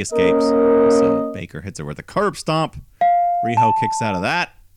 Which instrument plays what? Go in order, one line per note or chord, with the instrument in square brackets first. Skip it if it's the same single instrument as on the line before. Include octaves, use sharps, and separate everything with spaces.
[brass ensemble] A#3 C#4 A#4 D#5
[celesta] F5
A5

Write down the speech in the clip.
escapes. So Baker hits her with a curb stomp. Riho kicks out of that,